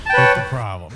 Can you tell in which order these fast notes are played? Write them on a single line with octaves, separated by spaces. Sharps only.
A5 G5 B4 C#5